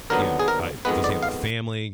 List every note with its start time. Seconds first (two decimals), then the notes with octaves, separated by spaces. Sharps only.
0.10 D#2 D3 F#3 B3 A#4
0.39 G#4
0.48 A#4
0.85 F2 D#3 G#3 B3 B4
1.04 D5
1.23 F5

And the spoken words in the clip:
you know, I, does he have a family?